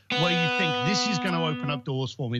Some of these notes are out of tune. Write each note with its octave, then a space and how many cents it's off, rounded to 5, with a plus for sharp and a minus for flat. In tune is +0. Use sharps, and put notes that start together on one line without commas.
B3 +5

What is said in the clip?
where you think this is going to open up doors for me.